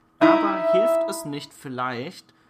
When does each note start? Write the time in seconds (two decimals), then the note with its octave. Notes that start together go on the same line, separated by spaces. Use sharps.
0.22 D#4 E4 E5